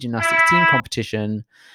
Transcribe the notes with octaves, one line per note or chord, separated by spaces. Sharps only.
E4